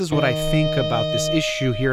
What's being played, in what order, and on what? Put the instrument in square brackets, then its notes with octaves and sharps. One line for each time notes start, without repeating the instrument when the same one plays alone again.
[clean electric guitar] D#3 [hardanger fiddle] D#5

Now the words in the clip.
is what I think about this issue, here